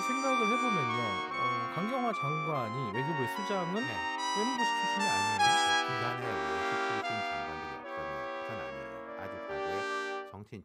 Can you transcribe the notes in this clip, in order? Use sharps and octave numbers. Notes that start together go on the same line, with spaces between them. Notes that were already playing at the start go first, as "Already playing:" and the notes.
Already playing: C4 D#4 G4 D6
A#3 D#4 F#4
C#6
C4 F4 C#6
C#6
G#3 C4 F4 D6
C6
A#3 C#4 F#4 A#5
B5
C4 D#4 G4 A#5
B5
G3 A#3 D4 A#5
A5
B3 E4 G4 G#5
A#3 C#4 E4 G4
F5
B3 D#4 G4 F5
B3 E4 G4 C#5
A#3 C#4 E4
D5
A#3 D4 G4
D5